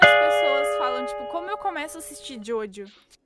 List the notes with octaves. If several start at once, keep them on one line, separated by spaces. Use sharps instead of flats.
G#4 D5 F5 F#6